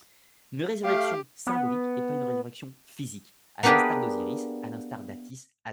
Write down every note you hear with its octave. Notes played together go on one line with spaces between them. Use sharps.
A3 G4 F5
B3
A#3 B3 D4 G4 G#4 B4